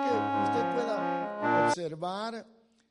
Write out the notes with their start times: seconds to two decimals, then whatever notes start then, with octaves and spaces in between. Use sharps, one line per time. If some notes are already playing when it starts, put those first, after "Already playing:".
Already playing: C#4
0.10 G#2
0.32 G#2
0.53 F3
0.76 G#3
0.98 F3
1.20 G#3
1.42 A#2 D4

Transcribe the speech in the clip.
que usted pueda observar